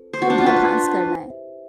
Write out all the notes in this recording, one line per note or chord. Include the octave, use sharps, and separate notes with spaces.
C5
F#4
D4
F4
B4